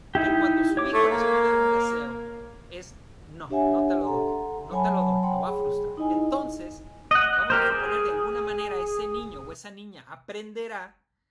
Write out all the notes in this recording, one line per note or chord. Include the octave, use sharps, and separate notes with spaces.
D#4 E4 G4
C#5 D6
A3
A#3
D4 G4 C#5 E5 F#5 G#5
A4 F#5 A#5 C6
F#3 C#5 F#5 G#5 A5 B5
C#5 F#5 G5 B5 C6
G#4
D#4 E4 D#5 G#5
D#5 F#5
G4 A#4 C5
G#4